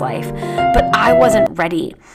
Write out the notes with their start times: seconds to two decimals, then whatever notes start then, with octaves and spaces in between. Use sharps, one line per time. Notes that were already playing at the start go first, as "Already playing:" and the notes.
Already playing: D3 G3 F4
0.09 A#3
0.25 G3
0.42 F4
0.58 C3 F5
0.75 F2
0.91 F2
1.07 E3 E5
1.23 C3
1.31 E5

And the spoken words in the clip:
life. But I wasn't ready